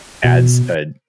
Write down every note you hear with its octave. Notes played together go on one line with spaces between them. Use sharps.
B2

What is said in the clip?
adds a,